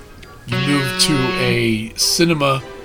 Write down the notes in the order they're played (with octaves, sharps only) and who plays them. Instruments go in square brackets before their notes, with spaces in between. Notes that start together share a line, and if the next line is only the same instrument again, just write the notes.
[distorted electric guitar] F#3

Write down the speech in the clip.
You move to a cinema